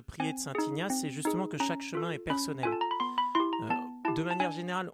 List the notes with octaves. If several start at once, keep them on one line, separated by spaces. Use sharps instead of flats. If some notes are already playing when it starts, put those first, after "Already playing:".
C4 G#5
D#4 G#4
C4
D#4 G#4
C#4 A#5
F4 A4
C#4 B5
F4 A4 G#5
A5
A#5
B5
B3 C6
B5
E4 G4 C6
A#5
B3 A5
E4 G4 A5
A5
D4 G#5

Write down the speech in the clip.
prier de Saint Ignace, c'est justement que chaque chemin est personnel. Euh, de manière générale,